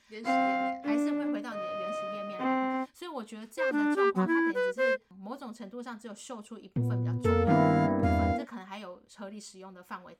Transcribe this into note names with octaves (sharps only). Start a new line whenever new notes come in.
C4 F5
D4
D#5
C4
C5
D4
G4
F#3
E4
B4
C5
A#2 B3
F2 A#3 A4 A#4
G2 D#3 B3 C4 E4 F5
E2 F5